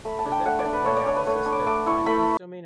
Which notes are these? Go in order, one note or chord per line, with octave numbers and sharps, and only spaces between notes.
A3 B5
A5
D4
G5
A3 F#5
D5
D4
B4
A3 C#5
D5
D4 C#5
B4
A3 C#5
D4
D6
A3 D6
E4 C#6
A3 B5